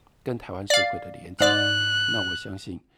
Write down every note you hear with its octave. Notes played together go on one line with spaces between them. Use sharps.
D5 F5
G#2 D5 F#6